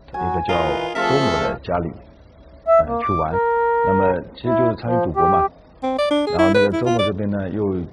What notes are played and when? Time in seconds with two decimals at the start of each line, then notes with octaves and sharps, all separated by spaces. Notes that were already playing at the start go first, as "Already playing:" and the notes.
0.14 F#3 F#4 G#5
0.49 E3 F4 A#4 B4 D#5 A#5
0.95 F3 A3 C4 F4 G#4 A4 E5 F5
2.68 E5
2.86 A#3
3.02 D6
3.32 A#4
4.46 E4
4.86 F3
5.16 G4
5.83 C4
5.98 D5
6.10 D4
6.27 G#4
6.39 E4
6.54 B4
6.73 E4
6.86 F4
6.99 D5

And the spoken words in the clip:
一个叫周某的家里呃去玩，那么其实就是参与赌博嘛。然后那个周某这边呢又